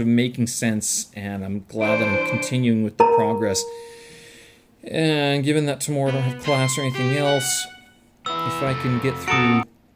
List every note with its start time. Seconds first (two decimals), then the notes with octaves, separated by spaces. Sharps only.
1.81 E3 D4 C5 D7
3.00 A#4 A#5
6.06 B3
6.44 C6
6.94 G4
7.26 F#5
8.26 B3 E4 E6
8.67 F2 A3
9.28 F2 F#4 A4 A#5 D#6 D7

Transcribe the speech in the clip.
of making sense, and I'm glad that I'm continuing with the progress. And given that tomorrow I don't have class or anything else, if I can get through